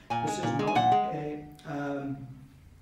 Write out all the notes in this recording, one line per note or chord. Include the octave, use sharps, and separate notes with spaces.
A#2 G#5
G#3
A#2
G#3
G#5
A#2 F#5
G#3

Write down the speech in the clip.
This is not a, um,